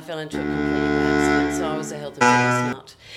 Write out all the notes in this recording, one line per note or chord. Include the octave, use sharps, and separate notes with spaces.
D2
B2